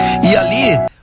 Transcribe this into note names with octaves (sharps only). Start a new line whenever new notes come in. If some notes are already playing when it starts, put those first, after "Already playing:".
Already playing: B1 B2 F#3 F#5 G#5
E5
E5